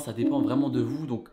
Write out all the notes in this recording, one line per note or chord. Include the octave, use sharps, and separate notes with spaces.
C#4 D#4